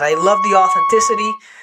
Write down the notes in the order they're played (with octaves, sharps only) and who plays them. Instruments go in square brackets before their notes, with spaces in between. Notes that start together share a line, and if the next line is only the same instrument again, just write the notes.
[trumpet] C#6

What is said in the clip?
I love the authenticity,